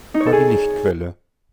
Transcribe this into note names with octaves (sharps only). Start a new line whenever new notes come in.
D#4
C#5
A4
G#4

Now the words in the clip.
war die Lichtquelle.